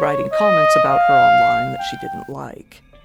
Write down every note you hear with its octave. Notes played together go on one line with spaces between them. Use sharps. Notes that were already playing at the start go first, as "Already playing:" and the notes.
Already playing: C#5
D#5
F5
G5